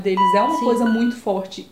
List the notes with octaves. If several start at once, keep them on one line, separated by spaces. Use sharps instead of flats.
B5
F#6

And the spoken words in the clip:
deles. É uma Sim. coisa muito forte.